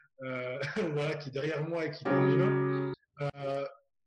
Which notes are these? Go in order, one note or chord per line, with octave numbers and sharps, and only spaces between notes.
C#3 F#3 G#3 G4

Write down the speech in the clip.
euh, voilà, qui est derrière moi et qui est dans les mains, euh,